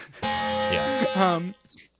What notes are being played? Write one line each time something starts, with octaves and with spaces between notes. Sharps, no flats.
C5 G#5